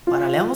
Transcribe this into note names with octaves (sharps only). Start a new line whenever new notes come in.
F4